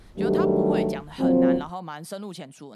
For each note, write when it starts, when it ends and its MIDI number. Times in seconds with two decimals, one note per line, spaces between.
0.18 0.97 43
0.18 0.97 51
0.18 0.97 54
0.18 0.97 55
0.18 0.97 57
1.20 1.57 46
1.20 1.57 53
1.20 1.57 54
1.20 1.57 60